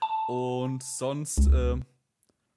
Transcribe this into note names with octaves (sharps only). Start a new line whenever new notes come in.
A5
C#2